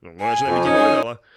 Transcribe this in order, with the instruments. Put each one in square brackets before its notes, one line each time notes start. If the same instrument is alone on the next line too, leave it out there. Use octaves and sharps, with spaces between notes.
[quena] G#5
[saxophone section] F2
C#4 D#4
[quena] G#5